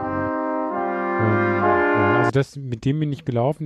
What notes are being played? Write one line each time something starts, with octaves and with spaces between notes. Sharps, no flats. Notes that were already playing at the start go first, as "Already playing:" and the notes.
Already playing: C4 D#4 G4
G3 C4 F4
G#3 D4 F4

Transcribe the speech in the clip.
Aber ähm, ja, also das, mit dem bin ich gelaufen.